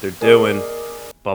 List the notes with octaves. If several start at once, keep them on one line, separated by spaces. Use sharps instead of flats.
A#3 G#4 A#4 D5 D#5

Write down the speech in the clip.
they're doing. Blah